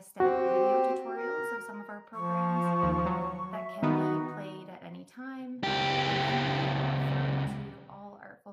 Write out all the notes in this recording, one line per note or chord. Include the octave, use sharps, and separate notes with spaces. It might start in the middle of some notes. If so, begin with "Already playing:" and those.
C4 F#4 G4
A#4
F3 C#6
D#2
F#3
E5
D#3 B3 D#4 F#4
C#2 G4